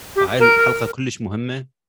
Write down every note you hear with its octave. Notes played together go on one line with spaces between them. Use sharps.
G4
A#4